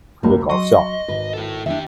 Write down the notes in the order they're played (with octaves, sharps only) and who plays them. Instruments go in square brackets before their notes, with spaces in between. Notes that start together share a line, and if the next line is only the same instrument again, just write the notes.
[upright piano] E1 C#2 F#3 [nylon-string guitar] A#3
[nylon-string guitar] F#3 [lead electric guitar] D#5 [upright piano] C6 C#6
[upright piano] G#1 [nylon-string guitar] B4
[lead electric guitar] E4 A4
[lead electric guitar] D#3 G4 [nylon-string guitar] D4 E4 E5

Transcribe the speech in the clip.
他就搞笑。